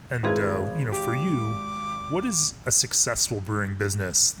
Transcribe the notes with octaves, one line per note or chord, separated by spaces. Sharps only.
G#1 E4 G#4 A#4 B4 C6 D#6 G#6
G4 D6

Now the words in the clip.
And uh, you know, for you, what is a successful brewing business?